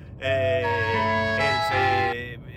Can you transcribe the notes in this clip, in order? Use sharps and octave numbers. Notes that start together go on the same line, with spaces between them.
G2 E5
C#5 A#5
A3 B5
E5 G#5
G2 F4 G4